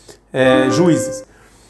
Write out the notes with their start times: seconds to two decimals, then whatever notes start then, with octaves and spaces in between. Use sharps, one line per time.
0.44 G4
0.53 D4
0.62 G4
0.71 C5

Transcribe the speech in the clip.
é, juízes.